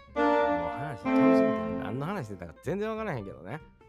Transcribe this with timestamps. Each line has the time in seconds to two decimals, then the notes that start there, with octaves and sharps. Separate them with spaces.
0.16 A#3 D4
1.04 A3 C4